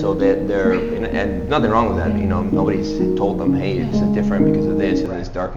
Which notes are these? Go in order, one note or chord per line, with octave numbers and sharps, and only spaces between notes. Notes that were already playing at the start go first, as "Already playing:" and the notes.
Already playing: D#3
C#4
A#3
A#3
A#2
G#3
D#3
F#3
C#3
G#3
D#3
C#4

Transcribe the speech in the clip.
So they they're and, and nothing wrong with that. You know, nobody's told them, hey, this is different because of this or this dark